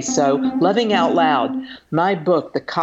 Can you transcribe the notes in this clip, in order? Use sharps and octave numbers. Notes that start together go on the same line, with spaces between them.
C4
C4
C#4
A#3
C4
C#4
C4